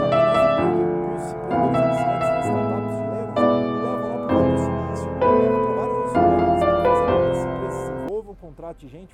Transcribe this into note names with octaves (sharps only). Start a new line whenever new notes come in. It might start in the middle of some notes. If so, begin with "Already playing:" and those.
Already playing: C3 E3 G#3 D4 D5
E5
E5
D2 D3 F3
D2 C3 E3 B3 F5
E5
F5
E5
A2 G#3 B3
B2 G#3 B3 E4 D5
F2 C3 E3 G#3 C5
B2 A3 C4 B4
F2 E3 G#3 D4 F4 F5
F5
D5
B4
C2 C3 F3 C5